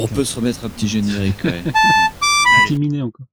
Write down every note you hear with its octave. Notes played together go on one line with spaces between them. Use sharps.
A5
D6
B5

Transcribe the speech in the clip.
On là. peut se remettre un petit générique, ouais. ouais. Allez. Petit minet encore.